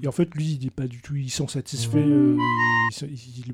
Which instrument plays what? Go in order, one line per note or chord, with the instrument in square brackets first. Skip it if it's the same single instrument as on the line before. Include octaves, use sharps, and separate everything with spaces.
[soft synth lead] A#2
D4
[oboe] B5 [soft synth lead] C6
[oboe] A#5